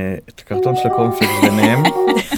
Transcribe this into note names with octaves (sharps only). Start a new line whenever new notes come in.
F#4
F#5
D#5
G4
F4
B5
C#5
E5
A#4
G5
F#4
A#3